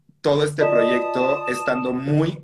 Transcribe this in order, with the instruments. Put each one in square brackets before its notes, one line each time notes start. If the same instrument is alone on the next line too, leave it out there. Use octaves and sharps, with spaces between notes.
[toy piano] F4 D5 D#5 [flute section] A5 D#6